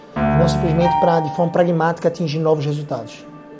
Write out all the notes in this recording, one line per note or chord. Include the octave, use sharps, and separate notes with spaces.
D2
G5 A#5